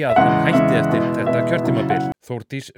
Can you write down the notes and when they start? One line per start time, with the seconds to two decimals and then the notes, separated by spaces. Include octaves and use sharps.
0.09 E5
0.16 E2 C#3 G#3 F#5
0.53 E2 C#3 G#3 E5
0.90 B2 G#3 B3 E4
1.26 B2 G#3 B3 E4 E5
1.63 C#3 F#3 E4
1.90 F#5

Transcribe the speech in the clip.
að hann hætti eftir þetta kjörtímabil. Þórtís